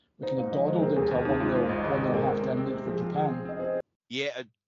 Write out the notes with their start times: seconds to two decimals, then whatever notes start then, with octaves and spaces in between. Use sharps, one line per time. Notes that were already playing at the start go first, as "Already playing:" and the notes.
0.23 D#4 C5
0.38 G#2 F5
0.52 F3 D#5
0.68 G#3 C5
0.78 G#4
0.82 C4 A#4
0.96 D#2 G#4
1.11 D#2 G#4
1.25 D#2 D#4
1.40 G#2 F4
1.55 F4 C5
1.69 G#1 D#5
1.84 G#3 D#5
1.99 C3 D#5
2.06 G#4
2.14 C4 A#4
2.28 G#3
2.43 C4
2.57 C4
2.72 C3
2.86 F3 G#4
3.01 F4
3.16 G#4
3.30 C4
3.45 C4 D#5
3.59 G#4 C5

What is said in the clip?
we kind of dawdled into a one 0 one 0 halftime lead for Japan. Yeah, uh,